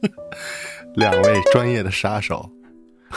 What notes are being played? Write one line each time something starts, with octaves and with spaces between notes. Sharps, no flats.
G#5
B4
D5
B5
C#5